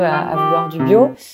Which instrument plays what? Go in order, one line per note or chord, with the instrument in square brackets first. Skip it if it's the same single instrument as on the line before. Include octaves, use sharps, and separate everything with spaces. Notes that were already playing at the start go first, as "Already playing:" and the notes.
Already playing: [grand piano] F3
[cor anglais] F4
G4
[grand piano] C3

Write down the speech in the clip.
à, vouloir du bio.